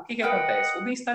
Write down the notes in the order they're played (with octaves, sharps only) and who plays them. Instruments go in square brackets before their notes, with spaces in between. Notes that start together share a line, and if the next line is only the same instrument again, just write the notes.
[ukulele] A#4 B4 G5 [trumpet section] D#5 F#5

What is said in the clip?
o que, que acontece? O bem-estar